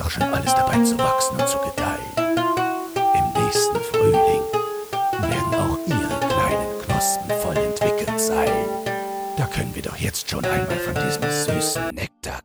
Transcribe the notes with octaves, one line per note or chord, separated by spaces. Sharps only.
C#4
C4
A#3
C4
C#4
D4
E4
F4
F#4
G4
G#4
G#4
A#4
A4
G4
G#4
G4
F#4
E4
F4
E4
D4
C#4
C#4
C4
G#3
G3
G#3
G#3
G#3
A3
G3
G3
F#3
F3
D3
D3
D#3
E3